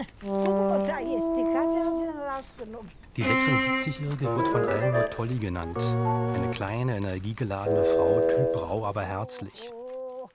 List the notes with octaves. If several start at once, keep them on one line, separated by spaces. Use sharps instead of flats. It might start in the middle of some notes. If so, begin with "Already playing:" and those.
G3
E4
C4
A#2
F#2 C3 D#3 E4
A#2 G#3 G#4
C#3 F#3 B3 G4 A4 B4
G3 G4 C5 D5
A3 E4 G#4 C5 D5
G#4
A#2 A#3 F#4 C#5
A5
E2